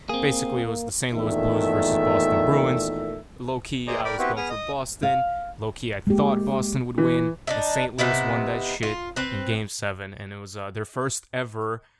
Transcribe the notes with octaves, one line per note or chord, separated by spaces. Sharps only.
A#3 C4 G#4
E2 A#2 D#3 A3 E5
A#3 G#4 C5 D5 D#5 A#5
A#4 D5 G5 B5 D6
B3 C4 E4 F#4 G4 B4
B3 G#4 D#6 F6
D#5 D#6
F5
G#3 A#3 G4
E3
D4 D#4 E5
C3 B3 D#4 E4
F4
C4 B4